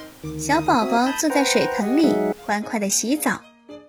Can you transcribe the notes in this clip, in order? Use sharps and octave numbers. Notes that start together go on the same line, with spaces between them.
D2 D#3
C4 F#4 E5
A5 B5 G6
B4 C5 F#5 G5 A#5
G4 D#5 F#5
F#3 G#3 D#4 G#4 E5 F#5